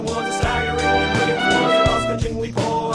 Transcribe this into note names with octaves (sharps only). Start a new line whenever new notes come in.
E3 G3 D4 G5
F#5
E3 G3 D4 G5
G3 C4 E4 F#5
E5